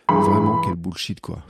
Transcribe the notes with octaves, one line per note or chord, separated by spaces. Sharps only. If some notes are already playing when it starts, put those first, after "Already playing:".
G2 E3 G#3 B5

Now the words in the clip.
vraiment, quel bullshit, quoi.